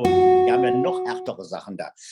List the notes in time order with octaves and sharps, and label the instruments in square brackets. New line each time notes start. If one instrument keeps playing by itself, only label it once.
[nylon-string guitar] F#4